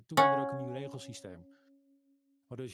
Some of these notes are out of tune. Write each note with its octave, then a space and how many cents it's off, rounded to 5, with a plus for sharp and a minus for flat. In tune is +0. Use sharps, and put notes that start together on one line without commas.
C#4 -5 F#5 -15